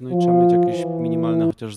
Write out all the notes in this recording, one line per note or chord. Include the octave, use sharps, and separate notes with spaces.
F3
E3